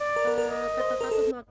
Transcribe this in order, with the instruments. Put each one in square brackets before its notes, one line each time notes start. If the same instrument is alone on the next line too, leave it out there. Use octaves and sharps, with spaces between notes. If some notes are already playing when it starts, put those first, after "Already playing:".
Already playing: [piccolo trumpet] D5
[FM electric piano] A#4
A#4
A#4
[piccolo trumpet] D#5
[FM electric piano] C5
A#4
A4